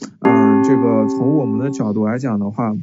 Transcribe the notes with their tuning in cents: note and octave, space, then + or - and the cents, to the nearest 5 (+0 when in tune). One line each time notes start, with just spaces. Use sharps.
C#4 -45 G4 +0 A5 +0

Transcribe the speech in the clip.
嗯，这个从我们的角度来讲的话，